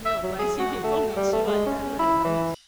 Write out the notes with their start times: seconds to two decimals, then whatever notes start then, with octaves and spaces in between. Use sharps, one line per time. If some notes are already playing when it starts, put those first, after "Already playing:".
0.06 E5
0.23 F#3
0.39 G#4
0.59 F#4
0.84 A3
1.17 G3
1.33 A3
1.47 G#3
1.66 C#4
1.99 E4
2.24 E3